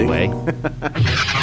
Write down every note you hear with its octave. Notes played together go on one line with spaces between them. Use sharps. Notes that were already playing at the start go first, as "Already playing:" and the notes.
Already playing: D#3 G3 A#3 D#4 F#4
B2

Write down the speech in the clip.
Anyway.